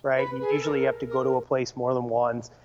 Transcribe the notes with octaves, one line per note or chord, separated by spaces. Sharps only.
B4
G#4
A4
A#4
A#4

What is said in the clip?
Right. You usually have to go to a place more than once.